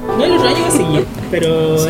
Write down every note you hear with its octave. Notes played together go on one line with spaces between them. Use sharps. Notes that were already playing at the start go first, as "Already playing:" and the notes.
Already playing: B2 A4 B4
A3 G4
D4
E4
B2 F#4
F#4
E3 G4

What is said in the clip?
No, el otro año va a seguir, pero Sí.